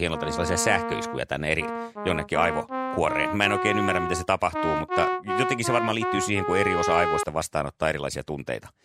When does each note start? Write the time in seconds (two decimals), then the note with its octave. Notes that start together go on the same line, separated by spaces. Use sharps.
0.14 A#3
1.60 A#3
1.96 G#3
2.34 A#3
2.71 C4
3.08 D#4
3.44 F#4
4.54 D#4
4.90 F#4
5.28 F#4
5.64 F4
6.02 F#4
6.37 G#4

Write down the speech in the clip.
hienolta, niin sellaisia sähköiskuja tänne eri, jonnekin aivokuoreen. Mä en oikein ymmärrä, miten se tapahtuu, mutta jotenkin se varmaan liittyy siihen, kun eri osa aivoista vastaanottaa erilaisia tunteita.